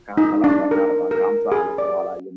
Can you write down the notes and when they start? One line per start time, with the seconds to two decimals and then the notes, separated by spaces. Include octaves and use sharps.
0.17 D#4
0.44 D4
0.71 A#4
1.11 A#4
1.52 G#4
1.78 D5